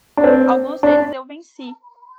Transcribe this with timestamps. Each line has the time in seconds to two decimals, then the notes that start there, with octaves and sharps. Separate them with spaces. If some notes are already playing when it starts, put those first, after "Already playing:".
0.17 D4
0.24 C4
0.83 D4